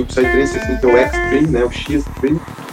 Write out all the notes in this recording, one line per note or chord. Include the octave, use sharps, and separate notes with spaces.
F4
A3
D4
F4